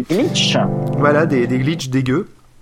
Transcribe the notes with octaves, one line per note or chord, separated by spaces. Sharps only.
B2 D3 E3 F3 G3 B3